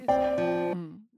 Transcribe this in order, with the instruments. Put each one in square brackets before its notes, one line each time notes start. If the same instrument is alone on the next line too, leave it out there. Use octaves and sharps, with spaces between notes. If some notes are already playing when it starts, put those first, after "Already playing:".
[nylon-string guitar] C4 [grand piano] D5 G5
[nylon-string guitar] F3